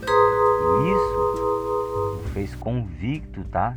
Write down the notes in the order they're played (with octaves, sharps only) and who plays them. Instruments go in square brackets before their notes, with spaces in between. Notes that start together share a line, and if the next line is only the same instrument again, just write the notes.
[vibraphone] G#4 B4 A#5 C6 D#6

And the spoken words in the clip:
E isso o fez convicto, tá?